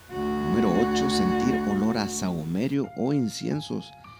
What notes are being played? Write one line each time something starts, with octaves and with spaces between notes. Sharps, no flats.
D2 F#4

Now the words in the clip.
Número 8. Sentir olor a sahumerio o inciensos.